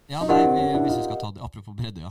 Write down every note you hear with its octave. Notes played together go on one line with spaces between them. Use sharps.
D#4
D4 E4 G4 A#4 D#5 F#5
C4
C#4
D4 E4
D#4 F4